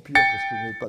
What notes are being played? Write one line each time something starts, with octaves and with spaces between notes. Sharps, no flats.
G5 A6 C#7